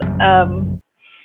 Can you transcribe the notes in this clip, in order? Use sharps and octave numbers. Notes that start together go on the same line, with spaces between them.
A#1 F#2 C#3 G3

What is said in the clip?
Um,